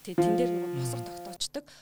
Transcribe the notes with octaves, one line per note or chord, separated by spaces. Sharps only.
F3